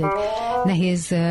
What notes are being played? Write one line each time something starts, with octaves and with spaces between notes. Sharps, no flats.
G3
G#3
A3
A#3
B3